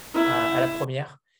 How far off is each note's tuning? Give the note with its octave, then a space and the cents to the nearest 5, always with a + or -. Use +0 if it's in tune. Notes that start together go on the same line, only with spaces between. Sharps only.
E4 +15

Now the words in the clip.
à, la première